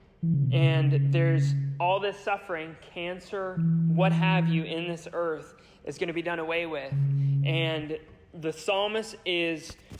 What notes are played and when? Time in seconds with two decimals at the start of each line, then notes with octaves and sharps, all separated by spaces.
0.23 E3
0.34 C#3
0.44 B2
0.55 C#3
3.57 E3
6.92 C#3